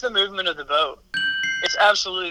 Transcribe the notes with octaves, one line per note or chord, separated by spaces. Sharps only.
G6 F#7
C7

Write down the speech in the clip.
the movement of the boat. It's absolutely